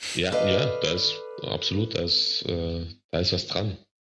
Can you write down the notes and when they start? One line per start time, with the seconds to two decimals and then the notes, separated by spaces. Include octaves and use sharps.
0.32 A4 B4 D5 D#5 F5